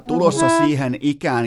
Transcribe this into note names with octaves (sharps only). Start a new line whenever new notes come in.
B3
F3
G3
C#3
E4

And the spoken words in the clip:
tulossa siihen ikään,